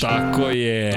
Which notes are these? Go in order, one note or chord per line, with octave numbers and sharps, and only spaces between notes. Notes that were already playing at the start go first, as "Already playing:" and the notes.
F1 F2 C3 F5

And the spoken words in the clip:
Tako je.